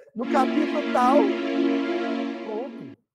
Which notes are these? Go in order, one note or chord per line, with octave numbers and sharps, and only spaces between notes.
A#3 C#4 E4 F4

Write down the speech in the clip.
No capítulo tal, pronto.